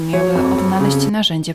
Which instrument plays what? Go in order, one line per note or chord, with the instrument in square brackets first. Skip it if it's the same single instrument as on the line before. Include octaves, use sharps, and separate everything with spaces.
[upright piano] F#3 C#5
F2
F2
C#3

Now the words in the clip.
miały odnaleźć narzędzie